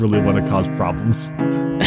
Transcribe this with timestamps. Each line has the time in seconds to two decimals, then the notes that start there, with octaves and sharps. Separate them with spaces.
0.13 C3 D#3
1.39 C#3 E3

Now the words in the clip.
really want to cause problems.